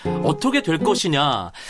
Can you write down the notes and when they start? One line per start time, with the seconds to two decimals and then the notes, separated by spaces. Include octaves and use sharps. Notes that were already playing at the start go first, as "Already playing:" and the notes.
0.05 D3 F3 C4 G#4
0.79 G3 B3